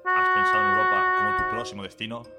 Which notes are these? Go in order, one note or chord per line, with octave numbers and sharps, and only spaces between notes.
F#4